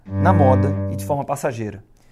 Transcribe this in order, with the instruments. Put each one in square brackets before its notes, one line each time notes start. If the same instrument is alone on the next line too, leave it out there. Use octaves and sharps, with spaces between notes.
[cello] G2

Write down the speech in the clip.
na moda e de forma passageira.